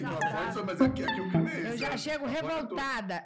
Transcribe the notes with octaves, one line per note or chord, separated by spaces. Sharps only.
G#5
C4
A5
E3
D7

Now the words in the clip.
Não, pode mas é aqui, aqui o clima é esse. Eu já né? chego revoltada.